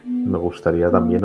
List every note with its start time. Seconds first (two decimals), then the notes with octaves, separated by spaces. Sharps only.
0.05 B3
0.90 B3
0.96 A#3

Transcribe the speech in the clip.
me gustaría también